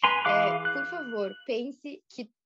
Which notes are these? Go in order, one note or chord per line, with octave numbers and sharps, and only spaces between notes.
B4 G#5 A#5 C6
E3 G#4 F5 D6 F#6
F#6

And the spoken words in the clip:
É, por favor, pense que